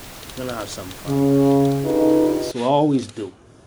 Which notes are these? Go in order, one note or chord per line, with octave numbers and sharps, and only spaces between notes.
C#3
D4 D#4 F4 G4 A4 B4